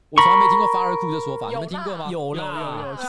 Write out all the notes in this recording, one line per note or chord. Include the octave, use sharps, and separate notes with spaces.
A#4 B5 C#6